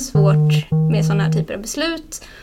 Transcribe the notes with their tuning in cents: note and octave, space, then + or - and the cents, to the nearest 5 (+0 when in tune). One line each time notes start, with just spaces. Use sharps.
D#3 -45
D#3 +25